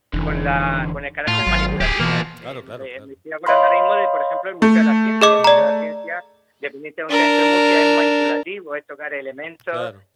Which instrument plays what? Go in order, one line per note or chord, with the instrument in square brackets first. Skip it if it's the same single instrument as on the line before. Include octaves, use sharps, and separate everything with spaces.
[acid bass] F1 [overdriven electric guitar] D3 E3
[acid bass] A2 [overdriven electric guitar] A3 A5 [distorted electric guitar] F4
[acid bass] G#1 [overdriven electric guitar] D#3 F#3
[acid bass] D1 [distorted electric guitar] G4 G#4
[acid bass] B2 [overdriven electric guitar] E3 [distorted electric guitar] F3 A#3
[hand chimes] C#5 D#5 F5 B5 C6
[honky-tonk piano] A3
[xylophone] G#4 D#5 D6
D5 A#5
[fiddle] D4 A#4